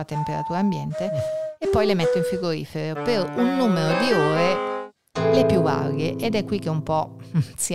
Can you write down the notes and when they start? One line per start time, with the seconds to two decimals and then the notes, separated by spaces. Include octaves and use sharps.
0.13 A5
0.92 D#5
1.64 G4
2.01 B4
2.96 D3
3.38 F#3
3.89 C3 E3 C4 D#4 C5 C#5
4.10 G#2 G4
4.34 G#3 C4
5.15 A2 C3 E3 G#4 C5 G#5